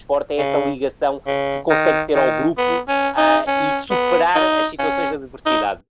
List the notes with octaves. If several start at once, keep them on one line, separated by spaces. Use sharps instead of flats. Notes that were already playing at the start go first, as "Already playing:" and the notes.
C#3
C#3
D#3
D#3
B3
C#4
D#4
C#4
B3
D#4
C#4
D#4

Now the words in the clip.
forte, é essa ligação que consegue ter ao grupo uh, e superar as situações de adversidade.